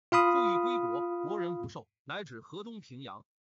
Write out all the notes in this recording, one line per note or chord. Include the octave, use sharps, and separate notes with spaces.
F4 F5 B5 D#6